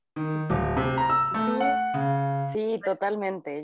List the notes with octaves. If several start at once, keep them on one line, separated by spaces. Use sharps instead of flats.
D#3
D1
C3
A#5
E6
A3
F#5
C#3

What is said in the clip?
súper, súper. ¿Y tú? Sí, totalmente.